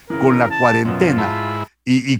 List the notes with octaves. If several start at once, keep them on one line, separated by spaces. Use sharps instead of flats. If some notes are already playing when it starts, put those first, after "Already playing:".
C#3 E3 A#4
A5
F#2 B2 F4
G#2 E4 A5 B5